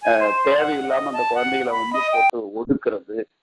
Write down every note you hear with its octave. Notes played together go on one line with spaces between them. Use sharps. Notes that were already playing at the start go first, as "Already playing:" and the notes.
G#5
C5
F#5
D#5
A5
F#5
B5
D#5
G5